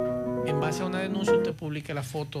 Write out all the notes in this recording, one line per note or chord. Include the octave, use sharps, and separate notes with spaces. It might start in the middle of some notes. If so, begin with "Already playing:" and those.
Already playing: D#3 B3 F#4 D#5
B2
B3
B4
B3
G#4
F3
F4
D#4
G#3
F3 A#4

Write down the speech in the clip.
en base a una denuncia, usted publique la foto.